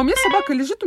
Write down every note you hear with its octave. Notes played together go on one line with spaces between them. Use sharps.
C5
B5
C#5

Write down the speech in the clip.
у меня собака лежит у